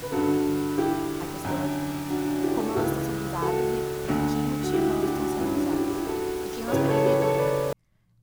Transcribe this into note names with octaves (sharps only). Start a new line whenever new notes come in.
B4
G2 D3 F#4 A4
E4 G4
F#2 D3
D4 F#4
D4 F#4
E4 G4
F#4 A4
C#2 C#3 E3 G4 B4
F#4 A4
D2 D3
F#4
E4 G4
G4
D4 F#4
G2 E3 C#4 E4
D4 F#4
E4 G4
E4 G4
F#4 A4
C#5
F#2 C#3 E3 G4 B4
A4 C#5
G4 B4
A4 C#5
B4 D5